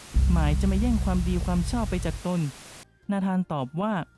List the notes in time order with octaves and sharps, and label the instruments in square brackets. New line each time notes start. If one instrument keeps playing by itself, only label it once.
[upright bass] F#1 C2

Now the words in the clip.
หมายจะมาแย่งความดีความชอบไปจากตนนาธานตอบว่า